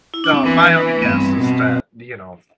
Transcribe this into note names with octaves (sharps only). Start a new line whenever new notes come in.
E4
D4
C4
E3 B3
A3
B3
G2 C4
B2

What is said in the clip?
so my only guess is that you know